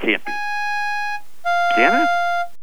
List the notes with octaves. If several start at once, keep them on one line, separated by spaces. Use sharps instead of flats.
G#5
F5